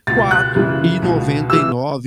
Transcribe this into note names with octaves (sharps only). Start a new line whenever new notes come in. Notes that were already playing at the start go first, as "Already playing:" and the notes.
C#2 B2 A6
F#6
F#2 C#3 E3
C#2 B2
E3 E6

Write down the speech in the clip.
4,99